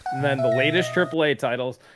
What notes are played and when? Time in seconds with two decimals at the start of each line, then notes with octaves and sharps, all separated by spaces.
0.06 F#5
0.20 B2
0.38 E5
0.52 A#6
0.77 D#5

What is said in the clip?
And then the latest AAA titles.